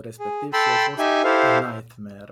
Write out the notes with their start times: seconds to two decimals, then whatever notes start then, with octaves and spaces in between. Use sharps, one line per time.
0.20 G#4
0.53 A4 G5 A5 B5 C6 E6
0.99 D#4 G4 E5 G#5
1.24 E4 G4 A4 C5 F5